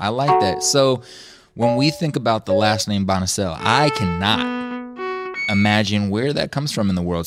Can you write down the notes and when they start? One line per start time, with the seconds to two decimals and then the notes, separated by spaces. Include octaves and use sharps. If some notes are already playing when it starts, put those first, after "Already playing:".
0.28 F#4 A4 F#5 A#5 C#6
1.62 D5 G#5
2.50 C#5
3.61 A4
4.31 B3
4.98 F#4
5.36 C#7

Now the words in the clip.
I like that. So when we think about the last name Bonicel, I cannot imagine where that comes from in the world.